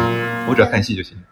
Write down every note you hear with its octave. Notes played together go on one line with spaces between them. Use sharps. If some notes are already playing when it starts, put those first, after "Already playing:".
Already playing: A#2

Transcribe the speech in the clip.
我只要看戏就行。